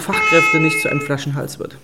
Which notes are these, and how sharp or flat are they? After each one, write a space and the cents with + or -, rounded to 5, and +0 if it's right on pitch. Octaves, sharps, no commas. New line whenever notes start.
A4 -40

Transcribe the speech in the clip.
Fachkräfte nicht zu einem Flaschenhals wird.